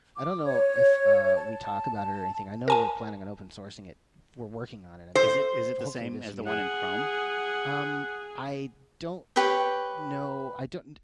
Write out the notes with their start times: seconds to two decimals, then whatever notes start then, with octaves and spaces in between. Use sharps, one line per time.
0.17 D6
0.45 C#5
1.35 A5
2.68 A#4 G#5 A5
5.15 C5
6.47 G#4 F#5
9.36 G4 B4 C#5 G5